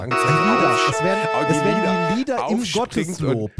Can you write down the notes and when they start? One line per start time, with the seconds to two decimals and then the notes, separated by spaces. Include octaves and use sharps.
0.11 E4 F#4 A#4 C#5 D#6 E6
0.92 A4 E5